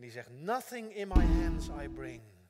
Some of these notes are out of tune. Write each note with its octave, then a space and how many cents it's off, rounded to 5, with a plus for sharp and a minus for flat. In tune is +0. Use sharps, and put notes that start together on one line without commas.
E4 -10